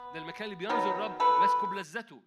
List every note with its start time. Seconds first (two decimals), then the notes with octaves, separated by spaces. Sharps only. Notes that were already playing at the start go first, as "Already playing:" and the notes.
Already playing: B3
0.69 D#3 F#3 B3
1.20 A4 B4